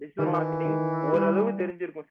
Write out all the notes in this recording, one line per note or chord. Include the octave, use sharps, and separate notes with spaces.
D#3 E3
F3
E3
D#3
G3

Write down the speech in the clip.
டிஜிட்டல் மார்க்கெட்டிங் ஓரளவு தெரிஞ்சிருக்கும்.